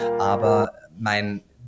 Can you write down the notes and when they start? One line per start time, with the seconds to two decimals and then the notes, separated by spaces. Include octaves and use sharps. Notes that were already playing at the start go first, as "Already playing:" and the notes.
Already playing: A#2 G3 A#3 F5
0.41 A#2 G3 A#3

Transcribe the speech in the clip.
aber mein